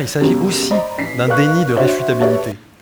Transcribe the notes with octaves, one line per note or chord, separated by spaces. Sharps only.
C#2 F#2 B2 G3
C5 D5 D#5 A#5 B5
A1 B6 C7
A#4 B4 D5 F5 C#6 F#6
D4 F#4 C5 C#5 E5
G4 A4 B4 C#5 D5 E5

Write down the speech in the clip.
Il s'agit aussi d'un déni de réfutabilité.